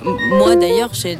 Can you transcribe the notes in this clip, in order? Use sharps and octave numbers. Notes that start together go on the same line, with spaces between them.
B4
A#6
C5
F4
A#4